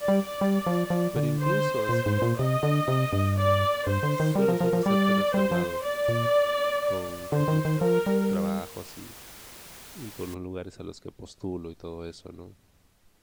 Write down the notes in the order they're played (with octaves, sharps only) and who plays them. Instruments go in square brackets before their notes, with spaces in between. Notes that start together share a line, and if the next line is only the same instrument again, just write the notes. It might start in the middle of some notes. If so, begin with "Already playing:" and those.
Already playing: [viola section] D5
[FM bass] G3
G3
F3
F3
D3
[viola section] C5
[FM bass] A#2
G#2
A#2
[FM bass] C3 [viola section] D#5
[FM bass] D3
C3
G2
[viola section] D5
[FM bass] G2 [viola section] C5
[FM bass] D3
D#3
[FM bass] G3 [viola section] A#4
[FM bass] F3
F3
F3
[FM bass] G3 [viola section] D5
[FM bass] G3 [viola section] C5
[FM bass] F3
[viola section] D5
[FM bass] A#2
[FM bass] D3 [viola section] C5
[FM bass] D#3
D#3
[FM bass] F3 [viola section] A#4
[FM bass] G3